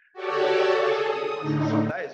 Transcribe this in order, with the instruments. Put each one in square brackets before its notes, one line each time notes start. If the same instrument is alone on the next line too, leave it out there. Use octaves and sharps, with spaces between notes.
[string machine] F#4 G4 A4 C#5 D5
G#4 A4
D#6
A2 D3 D#4